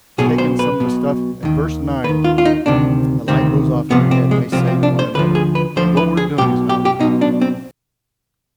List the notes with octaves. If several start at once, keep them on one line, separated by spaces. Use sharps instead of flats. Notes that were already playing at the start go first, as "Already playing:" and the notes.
B1 B2 G#4
C5
B4
B1 B2
D#2 D#3
D#2 D#3 B4
F4
F4
D#4
D2 C3 D#3 D4
D2 C3 D#3 C4
C2 C3 F3 B3
C4
G#3
C2 C3 F3 C4
C4
D4
C5
D2 D3 F3 B4
G#4
B4
D2 D3 F3 C5
B4
G#4
B1 B2 G4
G4
G4
B1 B2 D#4
D4
C4